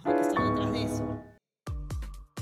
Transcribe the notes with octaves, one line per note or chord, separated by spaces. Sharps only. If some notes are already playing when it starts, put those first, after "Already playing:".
D4 E4 F4 G#4 B4 C#5
D1 G#2 B3 C#6 A6